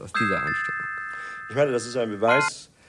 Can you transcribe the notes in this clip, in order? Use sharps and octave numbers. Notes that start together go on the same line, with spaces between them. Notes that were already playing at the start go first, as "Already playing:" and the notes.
D#6 E6 G6 G#6 C7 E7
A6
A5 C6 F6 F#6 C7 D#7